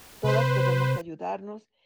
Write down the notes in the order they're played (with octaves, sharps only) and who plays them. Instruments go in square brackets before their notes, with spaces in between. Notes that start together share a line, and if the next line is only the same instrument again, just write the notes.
[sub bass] C3 [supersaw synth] B4 C5